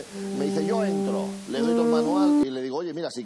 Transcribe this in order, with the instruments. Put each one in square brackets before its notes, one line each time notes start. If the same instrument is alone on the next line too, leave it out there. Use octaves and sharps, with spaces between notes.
[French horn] G3
A#3
D4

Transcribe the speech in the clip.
me dice, yo entro, le doy todo el manual y le digo, oye, mira, si